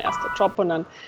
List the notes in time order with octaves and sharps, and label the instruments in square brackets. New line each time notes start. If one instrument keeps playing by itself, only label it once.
[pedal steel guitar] D6
B5
E6
F#6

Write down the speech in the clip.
erster Job und dann